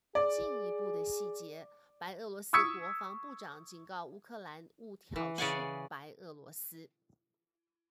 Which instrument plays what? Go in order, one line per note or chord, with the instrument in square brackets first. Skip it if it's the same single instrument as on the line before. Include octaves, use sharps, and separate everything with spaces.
[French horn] G#4 [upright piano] D5
[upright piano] C#6 D#6 E6 G#6 B6 C#7
[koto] E3
C#3 D5 F#5 G#5